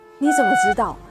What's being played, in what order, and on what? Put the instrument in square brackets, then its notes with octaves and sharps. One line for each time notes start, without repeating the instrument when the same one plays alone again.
[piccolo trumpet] F#5